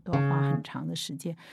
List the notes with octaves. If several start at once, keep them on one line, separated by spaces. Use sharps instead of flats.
C#3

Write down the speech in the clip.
都要花很长的时间。